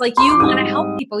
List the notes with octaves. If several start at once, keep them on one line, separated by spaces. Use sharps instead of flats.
C6
D6
G#2 G3 C4 D#6